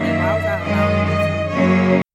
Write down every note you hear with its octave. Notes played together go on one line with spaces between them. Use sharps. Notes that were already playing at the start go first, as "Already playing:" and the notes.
Already playing: F#2 D#3 A#3 E5
F#2 D#3 G#3 D#5
D#5
F#2 C#3 F#3 A#3 C#4 C#5